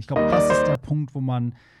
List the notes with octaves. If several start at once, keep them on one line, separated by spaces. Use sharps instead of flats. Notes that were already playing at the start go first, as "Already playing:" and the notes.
D#2 D#3 G3 D#5
D5
C5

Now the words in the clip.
Ich glaube, das ist der Punkt, wo man